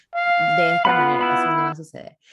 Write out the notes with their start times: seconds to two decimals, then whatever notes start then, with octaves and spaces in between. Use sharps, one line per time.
0.15 F5
0.85 B3 F4 F#5 B5
1.21 E4 B5